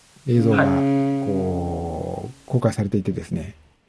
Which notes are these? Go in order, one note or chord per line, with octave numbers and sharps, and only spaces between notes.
C#3